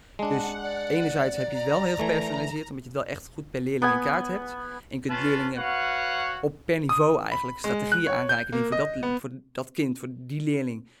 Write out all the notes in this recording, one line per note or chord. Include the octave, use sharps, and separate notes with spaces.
G#3 D4 F#5 A5
D5
A#5
E3 A3
B3 G#5
C#4 F4 B4 A5
F#4 B4 C#5 F5 F#5
D#6
B5
G#3
F#6
C#5
G6
A#3
D#5
B3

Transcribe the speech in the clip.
Dus enerzijds heb je het wel heel gepersonaliseerd, omdat je het wel echt goed per leerling in kaart hebt. En je kunt leerlingen op per niveau eigenlijk strategieën aanreiken die voor dat, voor dat kind, voor die leerling